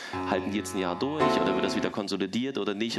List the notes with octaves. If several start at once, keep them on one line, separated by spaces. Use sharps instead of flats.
F#2
D#2 C4 E4 F#4 A4 C6